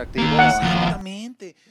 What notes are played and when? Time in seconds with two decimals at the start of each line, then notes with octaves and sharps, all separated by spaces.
0.18 D#3 A#3
0.39 F#5
0.62 D#2 F3